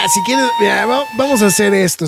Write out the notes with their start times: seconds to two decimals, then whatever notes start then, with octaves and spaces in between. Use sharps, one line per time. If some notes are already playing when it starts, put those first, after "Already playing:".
Already playing: A#5
0.31 A#5
0.76 A5
1.22 A5